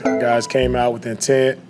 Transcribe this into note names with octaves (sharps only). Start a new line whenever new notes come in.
C4 A4 B4 E5 C7
B5
B1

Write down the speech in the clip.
Our guys came out with intent.